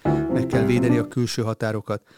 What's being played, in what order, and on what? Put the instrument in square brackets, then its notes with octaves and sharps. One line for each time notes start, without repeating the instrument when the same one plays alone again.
[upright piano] D2 E4
C3 F3
C2
C3 F3
D4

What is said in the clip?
Meg kell védeni a külső határokat,